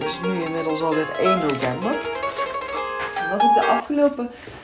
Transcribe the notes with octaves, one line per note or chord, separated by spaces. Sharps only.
C#4 G4 A#4
C5
A#4
A#4
C5
C#5
C#5
C5
A#4
C4 F4 G#4 C5
C#5
E5
E5
F5
E5
C5
A#4
C#4 E4 G#4 C5
A#4
A#4
C5
C#5
C5
C#5
C5
C#5
C5
C#5
A#3 E4 G#4 C5
G5
G#5
A#3 C#4 G4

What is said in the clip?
is nu inmiddels alweer 1 november. Wat ik de afgelopen